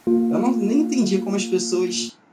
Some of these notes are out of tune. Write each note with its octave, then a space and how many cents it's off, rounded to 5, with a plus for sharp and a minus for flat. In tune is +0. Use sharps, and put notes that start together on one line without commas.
A#3 -20 F4 +15